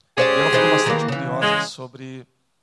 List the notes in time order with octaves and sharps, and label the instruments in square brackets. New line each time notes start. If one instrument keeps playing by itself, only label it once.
[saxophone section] G#3 G4 G#4 [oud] C#4 C5 D5
[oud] E3 C4 D#4
D#3 E3 A#3
C#3 E3
[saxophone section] G#3